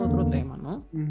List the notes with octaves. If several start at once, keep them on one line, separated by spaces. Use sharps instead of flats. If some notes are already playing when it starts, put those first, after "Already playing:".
E2 D3 A#3